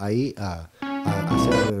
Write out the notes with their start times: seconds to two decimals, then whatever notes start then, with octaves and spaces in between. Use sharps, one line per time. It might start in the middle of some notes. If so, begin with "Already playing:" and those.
0.82 C#4
1.07 E3 D4
1.30 C2 A#2 C#6
1.52 G3 B4